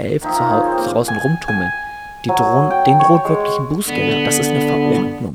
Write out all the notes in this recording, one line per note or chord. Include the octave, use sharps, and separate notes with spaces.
D#3 F3 D#4 E4
F4 C#5
D#4 G#4
C4
A#3
G#5
G#5
F#3
G5
C#5
G#3
D3 B3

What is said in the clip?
elf zu draußen rumtummeln, die drohen, denen droht wirklich ein Bußgeld. Ja. Das ist eine Verordnung.